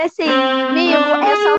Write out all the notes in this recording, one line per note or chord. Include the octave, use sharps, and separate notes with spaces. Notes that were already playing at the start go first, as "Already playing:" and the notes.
C4
D4
G#4